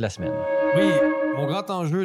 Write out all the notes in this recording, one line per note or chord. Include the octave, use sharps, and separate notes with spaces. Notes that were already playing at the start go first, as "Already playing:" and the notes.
D#4 C#5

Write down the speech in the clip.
la semaine? Oui, mon grand enjeu